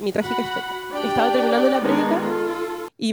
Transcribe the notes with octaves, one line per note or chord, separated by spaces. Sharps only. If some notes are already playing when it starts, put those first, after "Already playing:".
F#4 F#5 B5
D4 G4 D5 G5
D#3 G#3 B3 D4 D#4
F4 A4